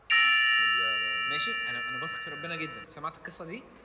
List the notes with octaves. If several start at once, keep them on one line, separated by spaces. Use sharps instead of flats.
E6 A6 A#6 D7 F7